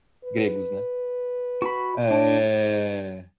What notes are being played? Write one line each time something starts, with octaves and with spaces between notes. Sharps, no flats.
B4
F#4 B5
D4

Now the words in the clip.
gregos, né? É...